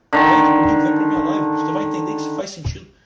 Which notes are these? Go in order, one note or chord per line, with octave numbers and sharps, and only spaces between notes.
D3 D#3